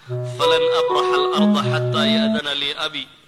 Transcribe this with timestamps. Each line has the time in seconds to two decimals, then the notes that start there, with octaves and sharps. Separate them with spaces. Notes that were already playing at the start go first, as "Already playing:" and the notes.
0.09 B2
0.41 B4
0.90 F#4
1.37 G#3
1.62 B2
1.95 A3